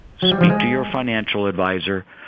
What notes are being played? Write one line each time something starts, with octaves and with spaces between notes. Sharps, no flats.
F#3
G3
F3
G#3